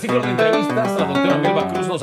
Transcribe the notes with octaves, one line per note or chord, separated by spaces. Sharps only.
B2
B2
A3
D4
B2
G3
F#2
C#4
D3
G3
F#2
F#3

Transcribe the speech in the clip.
ciclo de entrevistas. La doctora Melba Cruz nos